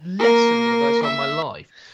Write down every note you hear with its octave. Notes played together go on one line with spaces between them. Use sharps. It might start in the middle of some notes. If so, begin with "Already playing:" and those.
A#3 A#4
E5